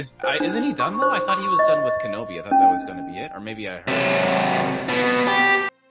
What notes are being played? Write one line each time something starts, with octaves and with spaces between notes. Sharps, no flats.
C5
D4
C#6
C5
C#6
D#5
C#4
C3 F#3
B2 B3
G4